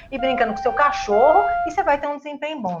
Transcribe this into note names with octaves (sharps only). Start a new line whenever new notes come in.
F5
G5
F5